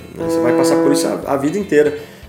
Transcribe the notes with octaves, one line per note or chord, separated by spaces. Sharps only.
E3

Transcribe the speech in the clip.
Né? Você vai passar por isso a, a vida inteira.